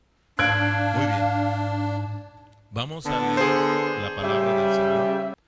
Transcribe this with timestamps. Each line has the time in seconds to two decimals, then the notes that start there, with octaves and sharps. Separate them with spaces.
0.39 G#2 D4 F5 F#6 G#6 D7
3.04 D3 B3
3.37 G#4 C5
4.21 C#3 G3 E5